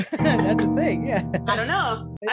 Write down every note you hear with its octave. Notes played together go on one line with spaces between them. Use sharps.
D#2 B2 E3 G#3 A#3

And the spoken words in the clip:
That's the thing. Yeah. I don't know. Yeah.